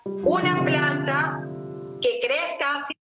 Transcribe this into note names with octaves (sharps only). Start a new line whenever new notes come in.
G3
F3
D3
C3
D3